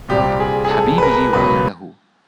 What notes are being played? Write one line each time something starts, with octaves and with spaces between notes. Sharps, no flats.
C2 A#2 G3 C4 G4
G#4
G#4
A4
B4
A#4
C#2 B2 F#3 B4